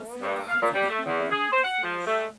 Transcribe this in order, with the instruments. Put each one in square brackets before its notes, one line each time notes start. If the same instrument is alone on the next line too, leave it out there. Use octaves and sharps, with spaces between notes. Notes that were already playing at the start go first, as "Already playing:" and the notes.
[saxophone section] G2
F5
A#2
G3
A3
E2
G#4
C5
F#5
F3
A3